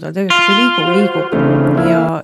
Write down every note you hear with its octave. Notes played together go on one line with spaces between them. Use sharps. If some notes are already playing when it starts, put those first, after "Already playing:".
F4
F#4 C5
C#3 E3 A3 C4 D4
A#3 E4 E5 F5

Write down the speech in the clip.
tal tegelikult ei liigu, liigub. ja,